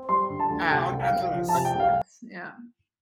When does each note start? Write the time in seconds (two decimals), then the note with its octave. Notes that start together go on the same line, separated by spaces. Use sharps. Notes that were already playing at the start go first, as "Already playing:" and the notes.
Already playing: C4
0.09 G3 C6
0.30 D3
0.39 A5
0.50 D2
0.71 C3 G5
0.91 C2
1.02 F5
1.13 C2
1.33 F3
1.48 A5
1.54 C3
1.65 G5
1.75 C2 F5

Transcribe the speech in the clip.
哎然后 Atlas，，Yeah。